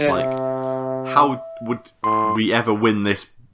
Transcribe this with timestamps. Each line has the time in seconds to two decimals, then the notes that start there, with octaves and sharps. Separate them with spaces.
0.16 C3 E5
2.04 A2 C6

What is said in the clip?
Yeah. Like, how would we ever win this